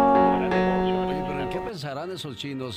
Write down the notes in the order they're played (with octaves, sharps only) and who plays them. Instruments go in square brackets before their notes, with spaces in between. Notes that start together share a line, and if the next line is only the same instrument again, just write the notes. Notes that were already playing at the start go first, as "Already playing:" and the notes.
Already playing: [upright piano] F#3 A#3 [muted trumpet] C#4
[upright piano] F#3
F#3